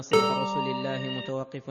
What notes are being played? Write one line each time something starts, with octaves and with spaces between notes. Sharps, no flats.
G3 A4 A#5